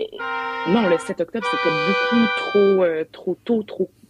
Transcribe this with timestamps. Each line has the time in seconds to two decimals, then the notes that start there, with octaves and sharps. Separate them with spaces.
0.20 C4 A#4
1.42 B4 G5 D6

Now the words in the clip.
non, le 7 octobre, c'était beaucoup trop, euh, trop tôt, trop.